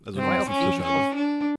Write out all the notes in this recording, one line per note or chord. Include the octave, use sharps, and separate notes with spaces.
C4
C#4
C#4
D4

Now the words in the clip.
Also der noch ein bisschen frischer, ne? Auf,